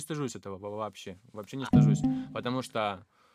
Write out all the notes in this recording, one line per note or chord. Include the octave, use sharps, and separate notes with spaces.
D3 D#3 G#3 B3
C4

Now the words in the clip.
стыжусь этого вообще, вообще не стыжусь, потому что